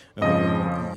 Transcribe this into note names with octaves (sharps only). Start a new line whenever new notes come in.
F2 C#3 F3 D#5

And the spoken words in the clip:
euh,